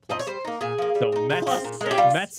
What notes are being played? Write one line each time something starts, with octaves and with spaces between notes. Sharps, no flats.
F3 C4 D#4 D#5
C#5
G3 C5
A#3 D#4
A#2 G#4
F3 A#3
G3
C4
D#4
C3
F3 C4
A#2
G#3
C#4
G4
G3 F4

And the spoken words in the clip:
plus six. So Mets, Plus six. Mets